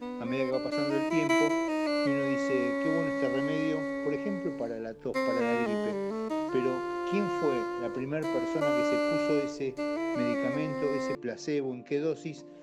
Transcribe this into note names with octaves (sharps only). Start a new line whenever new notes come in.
B3
C4
D4
D4
D#4
E4
E4
E4
D#4
D4
C#4
C4
A#3
G#3
G3
A3
D#4
F4
E4
D4
D4
E4
D4
C#4
C4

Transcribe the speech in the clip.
a medida que va pasando el tiempo. Y uno dice, qué bueno este remedio, por ejemplo, para la tos, para la gripe. Pero, ¿quién fue la primera persona que se puso ese medicamento, ese placebo, en qué dosis?